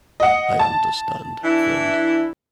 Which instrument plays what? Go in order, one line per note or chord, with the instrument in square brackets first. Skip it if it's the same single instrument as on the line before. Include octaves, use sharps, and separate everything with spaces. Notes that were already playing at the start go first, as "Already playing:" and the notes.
[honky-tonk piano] D#5 F#5
A5
[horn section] E3 D4 E4